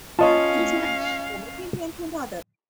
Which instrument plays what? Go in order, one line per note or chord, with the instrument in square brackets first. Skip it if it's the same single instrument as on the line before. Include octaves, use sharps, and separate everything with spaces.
[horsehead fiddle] C#4 F5 [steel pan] F4 [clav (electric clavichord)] C#5 D#5 A5